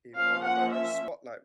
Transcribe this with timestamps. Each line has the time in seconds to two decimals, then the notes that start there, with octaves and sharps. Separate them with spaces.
0.16 F3 A#3 C#4 F5
0.44 F#5
0.72 E5